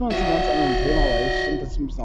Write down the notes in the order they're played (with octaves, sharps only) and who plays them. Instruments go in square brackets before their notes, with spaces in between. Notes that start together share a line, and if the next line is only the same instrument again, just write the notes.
[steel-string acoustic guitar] F#3 F4 F#4 [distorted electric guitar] D#5 E5